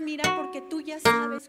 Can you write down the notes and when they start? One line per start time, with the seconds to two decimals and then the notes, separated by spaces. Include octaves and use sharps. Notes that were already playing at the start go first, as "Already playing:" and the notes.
0.24 F#4
1.05 A#3